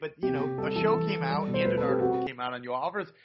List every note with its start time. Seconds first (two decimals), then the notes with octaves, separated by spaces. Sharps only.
0.23 C3 G4
0.40 C3
0.58 G3 A4
0.76 E3 A4
0.94 E3
1.11 E3
1.30 G3
1.48 B2
1.54 C5
1.65 A3 B4
1.77 A4
1.83 C4
1.89 G4
2.01 C4 F#4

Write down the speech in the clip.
But you know, a show came out and an article came out on Yoel Alvarez,